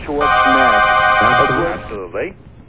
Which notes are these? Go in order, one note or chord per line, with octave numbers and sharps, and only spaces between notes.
C5 D#5 F#5 G5 D6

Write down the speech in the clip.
George Knapp. Absolutely. Absolutely.